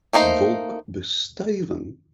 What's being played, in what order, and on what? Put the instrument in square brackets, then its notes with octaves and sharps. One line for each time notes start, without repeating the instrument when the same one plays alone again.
[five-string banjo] A3 A#3 D#4 C5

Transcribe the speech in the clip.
wolkbestuiving